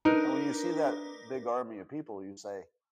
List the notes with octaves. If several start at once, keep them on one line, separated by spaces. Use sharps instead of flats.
D4 D#4 A#4 B4